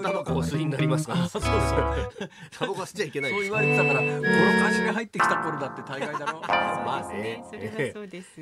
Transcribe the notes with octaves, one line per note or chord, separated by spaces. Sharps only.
D5
E2
D#3
D#3
F3
C#2 G#2 B3 C#4 E4 E5
C#7
D3 B3 E7
F#3 A3 A#4 G#6
A#2 D3 E3 F3 G3 A3
F2 G#2 C#3 F3 D5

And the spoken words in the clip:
タバコお吸いになりますから。そうそう。タバコ吸っちゃいけない。そう言われてたから、この歌詞に入ってきた頃だって大概だろ。まあね。それはそうです。